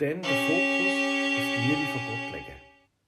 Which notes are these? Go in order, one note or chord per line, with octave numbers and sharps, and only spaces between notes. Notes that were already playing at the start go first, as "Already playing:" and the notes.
C#4 G4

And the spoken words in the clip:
dann den Fokus auf die Liebe von Gott legen.